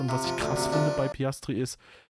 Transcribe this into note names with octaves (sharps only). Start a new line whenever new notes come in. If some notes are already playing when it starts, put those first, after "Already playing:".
Already playing: F4
C3
F3
D2
C3
F3 D4